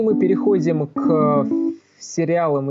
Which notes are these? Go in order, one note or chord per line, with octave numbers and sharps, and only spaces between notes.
B3 D4
C#4
B3 D4
G#3 B3
A3 C#4
C#4 E4